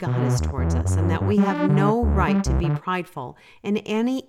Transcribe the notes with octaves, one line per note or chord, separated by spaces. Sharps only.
B2
D#2
E2
F#2
G2
G3
D4
D3
D2
G3
C2
D3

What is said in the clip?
God is towards us and that we have no right to be prideful in any